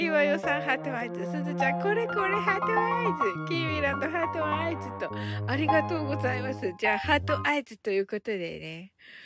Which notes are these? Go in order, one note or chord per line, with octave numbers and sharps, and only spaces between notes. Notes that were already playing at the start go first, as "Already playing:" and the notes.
Already playing: G3
D#3 C#5 F5
F3
F5 G#5
F6
C6 D#6
C6 D#6
C#6 F6
C6 D#6
G#5 C6
A#5 C#6
A#5 C#6
C#6 F6
D#3
C3
G2
F2
F2
G2 C#6 F6
A#5 C#6
C6
A#5 C#6
G#2
G#5 C6
G5 A#5
F2
G2
C6 D#6